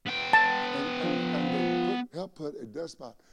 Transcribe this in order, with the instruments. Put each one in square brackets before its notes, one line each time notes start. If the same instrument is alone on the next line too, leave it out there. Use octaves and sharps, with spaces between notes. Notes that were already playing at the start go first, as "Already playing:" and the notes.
[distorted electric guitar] B3 G5
[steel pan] A5
[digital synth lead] F3